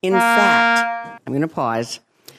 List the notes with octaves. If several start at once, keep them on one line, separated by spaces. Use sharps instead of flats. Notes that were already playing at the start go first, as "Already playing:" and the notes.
A#3